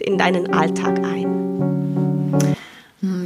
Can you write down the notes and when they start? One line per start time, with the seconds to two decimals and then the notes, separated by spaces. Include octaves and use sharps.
0.12 F#3 C#4 G4
0.49 F#3 C#4 G4
0.86 F#3 C#4 G4
1.23 F#3 C#4 G4
1.59 D3 F#3 C#4
1.96 D3 F#3 C#4
2.33 D3 F#3 C#4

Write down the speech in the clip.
in deinen Alltag ein. Hm,